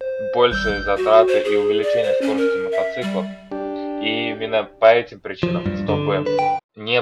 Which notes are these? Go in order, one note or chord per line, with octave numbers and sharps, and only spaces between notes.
C5
G#1 G3 E6 G6
F#4
C5
G#4
D5
C5
C#4
A#4
E5
G3
D4 G4
F3
G2
D3
B4
G5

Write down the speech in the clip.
большие затраты и увеличение скорости мотоциклов. И именно по этим причинам, чтобы не